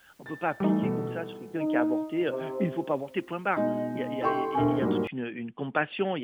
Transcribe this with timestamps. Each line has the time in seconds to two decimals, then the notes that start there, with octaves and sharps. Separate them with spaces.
0.26 A6
0.60 E3 G3 A3 D#4
0.82 B2 A4
1.57 D#4
2.27 C3
3.57 B2 G#3 D#4
4.22 E4 G4 A4 G5 C6 C#6
4.55 E1 D2 A#4 G#5
4.80 G#2 F#3 G3 A#3